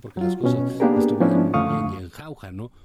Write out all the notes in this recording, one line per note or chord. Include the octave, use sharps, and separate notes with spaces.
F#3 F4
B2 C#4
A#3 B3 D4 G4 G#4 A#4
F3 A3 B3 C#4 D4 E4
F2 D3 A3 F5 C#6 D#6